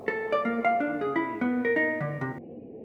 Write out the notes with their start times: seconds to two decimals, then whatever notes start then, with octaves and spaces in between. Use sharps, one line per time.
0.08 A4
0.32 D5
0.45 A#3
0.65 F5
0.80 D4
1.01 G#4
1.16 E4
1.41 B3
1.65 A#4
1.76 D#4
2.01 D3
2.21 C3